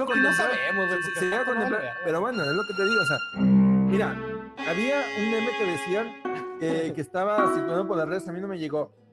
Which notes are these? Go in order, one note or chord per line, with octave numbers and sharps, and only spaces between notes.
C#6 G6 A6 D#7 E7 F#7
F6
F6
C2
A3
C#4 G#4
F#4
E4 F#4